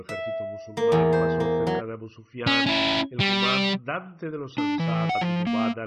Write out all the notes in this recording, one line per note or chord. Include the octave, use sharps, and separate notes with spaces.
E5
A#3
E2
C5
A#3
F#3
C#4
C#4 E4
G3
D4
E3
F#5
F3
A#3